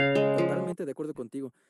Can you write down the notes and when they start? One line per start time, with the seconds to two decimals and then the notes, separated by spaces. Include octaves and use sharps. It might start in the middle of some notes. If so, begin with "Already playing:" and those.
Already playing: C#3 F5
0.15 G#3
0.38 F3